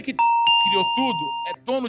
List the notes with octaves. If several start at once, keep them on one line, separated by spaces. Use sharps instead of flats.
A#5
F7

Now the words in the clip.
que criou tudo, é dono